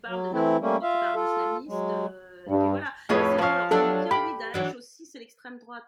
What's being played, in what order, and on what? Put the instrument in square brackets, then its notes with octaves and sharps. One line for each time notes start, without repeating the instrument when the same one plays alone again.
[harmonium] F#3
E3 A3 C4 E4
G3 A3 A#3 C#4
F4 E5 F5
F4 A4
F#3 G#3
[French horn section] G2
[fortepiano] F2 A2 B4 [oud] D#4 G#4 C#5
[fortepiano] F3 F5 [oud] B4 C#5
[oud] F#3 D4 G4 [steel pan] A4
[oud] G4 [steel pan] B5
[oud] E3 F#3 D4